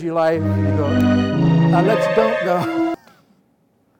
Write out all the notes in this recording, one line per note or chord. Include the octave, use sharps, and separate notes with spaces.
G2 D#4
G2 B3 D#5 F#6
C#3 E3 A#5
C5 C#5 D#5 A5
E4 F5